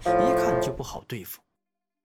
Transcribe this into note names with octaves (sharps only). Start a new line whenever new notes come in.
A2 F3